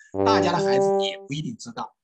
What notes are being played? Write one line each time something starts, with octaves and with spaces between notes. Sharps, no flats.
G2
G3